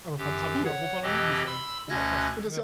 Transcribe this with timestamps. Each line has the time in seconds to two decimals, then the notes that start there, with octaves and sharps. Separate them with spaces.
0.18 F#2 G4
0.65 C#5 F#5
1.03 F2 B2 E3 C4 G4 D#5
1.47 B5 C6 E6
1.89 D2 B2 C#4 F#6 G#6 A#6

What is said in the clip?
Aber fand ich Habe ich in cool. Europa noch nie gesehen. Finde Ja. ich krass. Und dass ja.